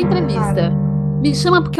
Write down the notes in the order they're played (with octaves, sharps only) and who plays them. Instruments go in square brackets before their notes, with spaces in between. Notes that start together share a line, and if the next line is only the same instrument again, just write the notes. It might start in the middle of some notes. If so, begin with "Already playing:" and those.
[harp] D#2 D3 G3 A#3 C#4